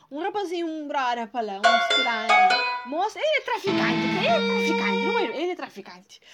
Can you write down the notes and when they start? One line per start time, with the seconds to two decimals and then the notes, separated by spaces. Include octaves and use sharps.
1.64 F5 C#6 F#6
1.90 F5
2.29 F#5 G#5 D#6
2.50 B4
3.67 E3 G#3 A3 E4 A4
4.29 G3 A#4